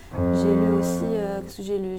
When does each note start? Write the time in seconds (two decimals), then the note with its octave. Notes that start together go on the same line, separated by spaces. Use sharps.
0.13 F2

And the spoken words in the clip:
J'ai lu aussi, euh, qu'est-ce que j'ai lu?